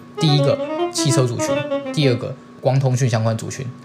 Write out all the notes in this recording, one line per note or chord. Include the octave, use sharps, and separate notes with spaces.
G#4
F#4
C#4
C4
C#4
D4
D#4
F4
E4
E4
D#4
C#4
D4
C#4
C4
C4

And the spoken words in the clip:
第一个汽车族群，第二个光通讯相关族群，